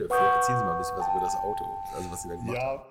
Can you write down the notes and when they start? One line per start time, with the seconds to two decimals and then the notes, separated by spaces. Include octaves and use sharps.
0.10 B4 F#5 C#6 D#6 G6
1.00 G5 A5